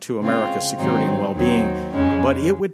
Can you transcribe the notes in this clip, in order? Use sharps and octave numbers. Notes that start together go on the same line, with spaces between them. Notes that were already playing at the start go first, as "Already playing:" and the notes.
C#3 G#3 C4 F4
G#2 D#3 F#3 C4 D#4
D#2 D#3 F#3 C4 D#4
F2 C#3 G#3 C#4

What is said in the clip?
to America's security and well being, but it would